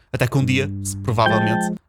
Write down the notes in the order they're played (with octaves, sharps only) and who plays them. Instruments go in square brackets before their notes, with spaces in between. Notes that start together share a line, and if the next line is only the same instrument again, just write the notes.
[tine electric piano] G2
[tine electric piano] F3 G#3 [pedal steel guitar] G5 A5